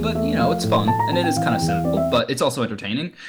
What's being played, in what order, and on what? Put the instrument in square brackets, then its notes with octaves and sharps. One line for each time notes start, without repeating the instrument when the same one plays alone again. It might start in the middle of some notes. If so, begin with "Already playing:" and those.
Already playing: [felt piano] E2
A3 E5
F3 F5
A2
A2 A5
A#5
C4 A5
G5
E3 F5
G5
E2
F5
C4 D5
E5